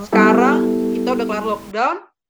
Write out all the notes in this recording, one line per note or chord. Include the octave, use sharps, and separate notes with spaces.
G3 B3 E4 G4 A4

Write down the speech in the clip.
sekarang kita udah kelar lockdown,